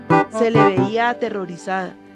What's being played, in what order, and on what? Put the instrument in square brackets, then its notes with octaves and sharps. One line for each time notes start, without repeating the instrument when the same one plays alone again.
[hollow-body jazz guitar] E3 [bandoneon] D4 G4 B4
[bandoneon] A3
[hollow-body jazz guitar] D3 [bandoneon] D4 G4 B4
[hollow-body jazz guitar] C3 [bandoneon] G3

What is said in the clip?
Se le veía aterrorizada.